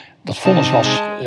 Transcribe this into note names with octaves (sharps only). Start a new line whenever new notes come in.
C3 D#4 A5
G#3